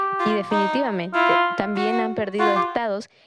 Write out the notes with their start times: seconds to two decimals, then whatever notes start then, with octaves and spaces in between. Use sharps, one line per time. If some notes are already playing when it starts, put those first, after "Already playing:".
Already playing: G4
0.20 F4
0.52 D#4
1.14 E4 F4
1.76 F#4
2.39 F4 F#4
2.56 G4